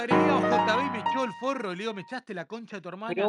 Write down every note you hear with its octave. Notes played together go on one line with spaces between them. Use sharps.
G#2 D#3 F#3 B5
D#5
G#5
A#5
B5
A#5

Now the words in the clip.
agregué a JB y me echó el forro. Le digo, ¿me echaste la concha de tu Pero hermana?